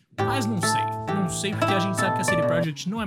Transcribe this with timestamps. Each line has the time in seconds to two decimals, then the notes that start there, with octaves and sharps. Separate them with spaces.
0.18 A2 G4
0.63 A3 A4
1.07 E3 G4
1.52 A2
1.61 E4
1.68 G4
1.97 B2 A4
2.28 D5
2.42 B2